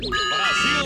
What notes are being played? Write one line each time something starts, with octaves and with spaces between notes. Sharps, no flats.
D#6 G#6 A6 F#7
D6 F6 A6 B6 D#7 E7
F6 C#7 E7 F7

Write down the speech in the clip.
Brasil!